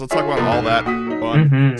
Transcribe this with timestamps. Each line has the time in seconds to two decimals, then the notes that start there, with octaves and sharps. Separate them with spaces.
0.11 D#4 F4 G#4 C#5 E5
0.36 C3 F3 A#3 B3
0.52 B1
0.85 A#2 F#4 D#6 B6
1.07 F#3 D#4